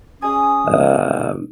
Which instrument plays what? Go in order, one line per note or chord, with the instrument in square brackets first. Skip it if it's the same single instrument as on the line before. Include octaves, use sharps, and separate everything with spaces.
[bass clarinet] C#4 [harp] G#4 D#5 G#5 [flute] D#6